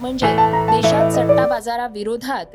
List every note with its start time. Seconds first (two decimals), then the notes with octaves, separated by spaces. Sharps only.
0.23 A2 E3 A3 G#5
0.38 A5
0.53 A#5
0.68 A5
0.83 A2 E3 A3 E5
0.91 D#5
0.99 E5
1.14 D#5
1.29 D5